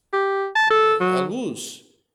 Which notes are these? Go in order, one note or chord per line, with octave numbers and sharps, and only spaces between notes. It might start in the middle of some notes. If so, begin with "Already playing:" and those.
G4
A5
A4
F#3